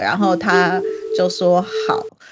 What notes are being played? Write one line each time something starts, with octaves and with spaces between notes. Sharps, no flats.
E4
G4
A4
A4